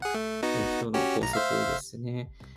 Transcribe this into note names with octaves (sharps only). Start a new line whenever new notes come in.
G#4 F#5
A3
B3 D#4 F#4
C#4 F#4 G4
B1 A#5
C5 E5 F5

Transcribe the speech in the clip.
え人の法則ですね。